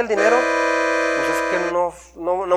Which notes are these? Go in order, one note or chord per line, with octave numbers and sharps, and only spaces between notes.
E4 B4 C5 D5 D#5